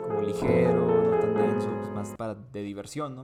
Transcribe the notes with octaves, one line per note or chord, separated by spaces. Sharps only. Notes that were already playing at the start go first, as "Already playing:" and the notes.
Already playing: F1 F2 F3 A4
G#4
F1 F2 F3 A3 A4
G#4
A4
G#4
G#2 F#3 B3 G#4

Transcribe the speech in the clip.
como ligero, no tan denso, pues más para de diversión, ¿no?